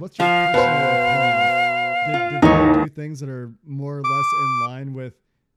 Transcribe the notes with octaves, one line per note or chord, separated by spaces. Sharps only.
F3 F5
B2 B4 C5
F4
D#2 G#2 E3 D#4 C#5
D6